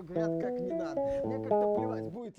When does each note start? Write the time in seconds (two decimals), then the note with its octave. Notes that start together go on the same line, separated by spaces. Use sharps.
0.16 E3
0.43 B3
0.70 E4
0.97 C#4
1.24 A2
1.51 G#3
1.77 A2